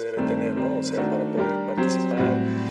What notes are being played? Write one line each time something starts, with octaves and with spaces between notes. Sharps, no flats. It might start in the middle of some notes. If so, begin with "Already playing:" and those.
G2 D#3 A3 C4
D#3 G3 C4
D#3 A3 D4 F#4
G3 D4 G4 A#4
F#3 C4 G4 C5
A2 G3 C4 F#4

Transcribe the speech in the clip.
debe tener, ¿no? O sea, para poder participar